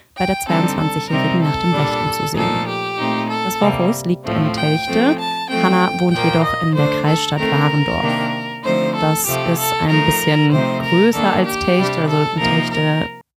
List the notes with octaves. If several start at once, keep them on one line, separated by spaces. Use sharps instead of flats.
G5
D3 G3 C4 D#4 A4
A4
C3 G3 C4 D#4 A#4
A4
A#2 G3 D4
A#2 F3 A3 D#4 A4
G4
A#2 A3 C4 D#4
A4
C3 G3 A#3
A2 F3 A3 C4
G5
F3 A3 C4
A5
F3 A3 C4 G5
A#2 F3 A#3 G5
D#5
D3 A3 D4 C5
A4
D#3 A3 C4 A#4
C3 D#3 A#3 D4
D3 F3 A3 C4 D#4 C5
A4
C3 F3 A3 G4
A4
F3 A3 D#4 A#4
C3 F3 A3 C4 D#4 C5
A#4
D#3 A#3 D4 A4
G4
C3 G3 D4
A4
C3 F3 A#3 D#4 A#4
A#4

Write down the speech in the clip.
bei der 22-Jährigen nach dem Rechten zu sehen. Das Rochus liegt in Telchte, Hanna wohnt jedoch in der Kreisstadt Warendorf. Das ist ein bisschen größer als Telchte, also in Telchte